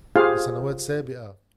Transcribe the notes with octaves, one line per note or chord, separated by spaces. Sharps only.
F4 G4 G#4 C5 F5